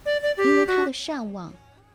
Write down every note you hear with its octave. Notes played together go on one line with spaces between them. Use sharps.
D5
D5
G4
F#4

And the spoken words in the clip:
因为他的善忘。